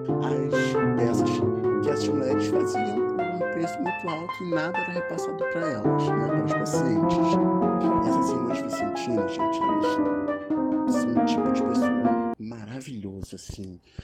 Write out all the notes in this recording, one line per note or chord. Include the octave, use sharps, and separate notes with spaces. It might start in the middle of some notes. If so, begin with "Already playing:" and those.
Already playing: C3 A4
D3 F4
A4
C3 C5
A4
B2
F4
G#2
F4
A2 F#4
F#4
G#2
A4
G#2
A4
G#2 A4
F#4
F#5
F#4
F5
C5
F5
A5
C6
C6
C5
A5
C5
G4
C5
D#5
D3 E4
G4
D#3 D#5
D#5
E3 B4
E4
F3
E4
F#3
E4
A#3 G#4
E4
C4 E4
G#4
C#4 E5
E5
F4
G#5
E4
B4
E4 B5
B5
D#4
B4
D4
B4
D5
D#4
C4
D#4
B3
D5
A#3 D#4
G#4
C4
G#4
B3
D5
A#3 F4